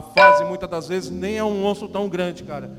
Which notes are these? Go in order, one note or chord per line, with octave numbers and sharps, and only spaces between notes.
D5 B5 F#6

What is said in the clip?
fase muitas das vezes nem é um monstro tão grande, cara.